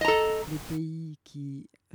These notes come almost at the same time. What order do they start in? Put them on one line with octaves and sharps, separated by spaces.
D#5 A#5 A4